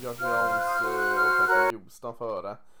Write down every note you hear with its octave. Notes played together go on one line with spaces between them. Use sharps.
F4 C5 F6
F6
F#6
D#6
F6
F#4 C5
F#6
F6
F#4 A#4 C#5 F#6